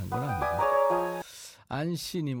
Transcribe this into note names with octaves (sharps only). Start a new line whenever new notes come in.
B3 D#6
G5
D5 E5 G#5 D#6
G#4 C#5 D5 A#5
C#5
F3 D#5 G#5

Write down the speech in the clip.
한건 아니고요. 안씨님